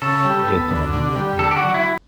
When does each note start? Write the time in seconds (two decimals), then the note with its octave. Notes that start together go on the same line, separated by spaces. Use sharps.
0.02 C#3 A4
0.24 G3
0.48 B3
0.71 D2
0.93 D3
1.16 G3
1.39 D3 A4
1.51 G4
1.56 F#4
1.63 F#3
1.74 E4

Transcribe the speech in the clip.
えっ、とね、全然、うん、